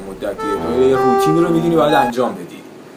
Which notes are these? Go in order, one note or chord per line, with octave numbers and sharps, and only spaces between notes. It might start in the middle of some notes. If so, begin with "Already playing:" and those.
A4
E2
G4
D#2
G#5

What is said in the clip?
مدت دیگه تو یه روتینی رو می‌دونی باید انجام بدی.